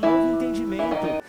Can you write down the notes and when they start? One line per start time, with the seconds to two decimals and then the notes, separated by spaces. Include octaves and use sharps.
0.03 E3 E4
0.79 E3 E4
0.91 D#3 D#4
1.04 D#3 D#4